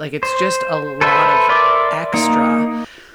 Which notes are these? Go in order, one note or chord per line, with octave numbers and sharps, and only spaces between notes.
C5
A4 B4 C5 E5
A#4 D5 E5 C6 D6
A#3 D#4